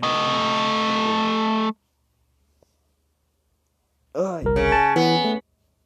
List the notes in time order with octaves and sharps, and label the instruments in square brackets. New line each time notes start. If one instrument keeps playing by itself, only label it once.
[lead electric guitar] A3 D#5
[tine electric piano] G1 C2 A#4
[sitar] C#3
[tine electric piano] A5
[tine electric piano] E3 [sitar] B3
[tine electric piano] A3